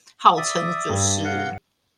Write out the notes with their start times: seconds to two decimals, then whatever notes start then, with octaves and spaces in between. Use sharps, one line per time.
0.37 D5 E5 D#6
0.89 G2
1.24 F5 F#5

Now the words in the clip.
号称就是